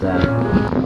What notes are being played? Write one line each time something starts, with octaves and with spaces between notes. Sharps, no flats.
C#4
A#2
G#3